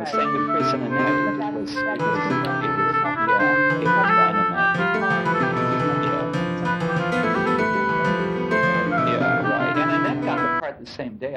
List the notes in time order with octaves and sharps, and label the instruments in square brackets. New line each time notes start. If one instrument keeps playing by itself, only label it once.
[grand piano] A3 [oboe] E5
[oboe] D5
[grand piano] D3 [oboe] D5
[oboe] E5
[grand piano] C3 [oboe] E5
[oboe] C5
[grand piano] C3
D3
[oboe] C5
[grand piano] E3 [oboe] B4
[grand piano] D3 [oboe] D4
[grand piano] C3 [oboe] E4
[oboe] G4
A4
A4
A4
D4
E4
B4
[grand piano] D3 [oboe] C5
[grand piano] D3
E3
[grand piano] F3 [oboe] B4
[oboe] G4
A4
A4
G4
[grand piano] F3
[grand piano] G3 [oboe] F4
[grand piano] A3
[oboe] G4
[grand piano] F3
[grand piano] E3 [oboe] B4
[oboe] A4
[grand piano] C3 [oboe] G4
[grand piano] B2 [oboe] A4
[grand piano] C3
E3
D3
E3
E3
E3
F3
[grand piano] F3 [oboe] B4
[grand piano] E3
[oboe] G4
[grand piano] F3 [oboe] F4
[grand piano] B3 [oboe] F4
[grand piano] A3 [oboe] E4
[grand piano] G3 [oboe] G4
[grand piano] B3 [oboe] A4
[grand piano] A3 [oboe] B4
[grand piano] G3
E3
F3
G3
B3
[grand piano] A3 [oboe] C5
[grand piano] F3
E3
D3
[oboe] F5
[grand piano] B2 [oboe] E5
[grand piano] C3 [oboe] F5
[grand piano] D3 [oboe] G4
[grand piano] C3 [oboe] F4
[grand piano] D3 [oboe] E4
[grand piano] D3 [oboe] E4
[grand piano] C3
B3
[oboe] F4
[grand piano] B3 [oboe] E4